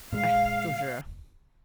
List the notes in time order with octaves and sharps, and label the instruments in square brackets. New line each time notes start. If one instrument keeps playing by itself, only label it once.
[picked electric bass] A#2 G#3 [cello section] F5